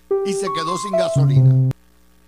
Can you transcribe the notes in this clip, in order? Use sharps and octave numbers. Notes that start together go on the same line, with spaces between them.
G4
C#6
C6
E5
C#3
C3